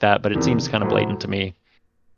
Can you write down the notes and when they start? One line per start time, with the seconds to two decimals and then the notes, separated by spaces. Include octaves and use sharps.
0.34 E2 C3 D#3
0.83 A2 F#3 C5